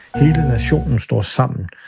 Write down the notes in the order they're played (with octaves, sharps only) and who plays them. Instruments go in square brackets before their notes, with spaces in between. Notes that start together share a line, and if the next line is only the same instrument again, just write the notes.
[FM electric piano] C2 B2 A#3 F#5